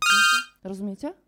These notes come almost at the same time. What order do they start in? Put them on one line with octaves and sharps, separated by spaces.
D#6 F6 G6